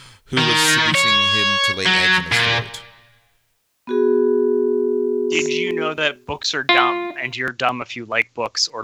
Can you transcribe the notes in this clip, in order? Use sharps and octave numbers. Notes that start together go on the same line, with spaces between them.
D#3
C#5
F#3
A#2
B3 F#4 G#4
F4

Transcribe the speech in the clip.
who was seducing him to lay eggs in his throat. Did you know that books are dumb, and you're dumb if you like books or